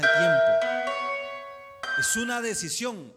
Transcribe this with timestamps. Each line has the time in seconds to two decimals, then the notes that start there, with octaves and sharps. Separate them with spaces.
0.03 A#4 E5 G6
0.61 B3
0.87 C#5
1.83 G6